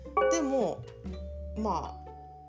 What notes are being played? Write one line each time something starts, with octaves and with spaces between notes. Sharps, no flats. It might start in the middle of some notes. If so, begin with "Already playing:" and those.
G#4 C5